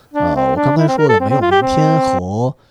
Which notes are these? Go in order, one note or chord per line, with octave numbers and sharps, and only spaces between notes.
D4
C4
D4
E4
C4
A#4
A4
C4
C4
F4
G4
C4